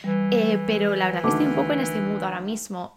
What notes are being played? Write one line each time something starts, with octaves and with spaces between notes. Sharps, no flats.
E3 G3
D2 D#3 A4 A5 D6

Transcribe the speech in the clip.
Eh, pero la verdad que estoy un poco en ese mood ahora mismo.